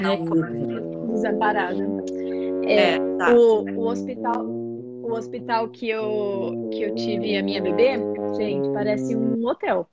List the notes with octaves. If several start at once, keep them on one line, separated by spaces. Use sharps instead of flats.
E3
A#2
E2
F2
G2
F#2
G2
A2
A#2
B2
B2
B2
B2
A#2
A2
A#2
G2
G#2
G#2
G#2
C#3
C3